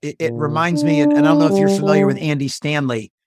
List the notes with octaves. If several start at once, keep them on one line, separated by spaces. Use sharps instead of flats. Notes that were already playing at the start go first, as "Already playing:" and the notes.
A#2
D4
G3
G3